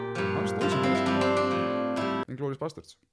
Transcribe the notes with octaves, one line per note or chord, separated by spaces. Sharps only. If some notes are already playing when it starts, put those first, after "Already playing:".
Already playing: A#2 G4
G2 F3
G2 F3 F4
E4
C4
E4
G2 F3 D4
C4
D4
A2 F3
A2 G3 E4